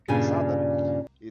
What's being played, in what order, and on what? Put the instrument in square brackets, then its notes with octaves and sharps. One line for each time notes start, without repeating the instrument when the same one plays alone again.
[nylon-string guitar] G2 A#2 C#3 G3 D4 G#5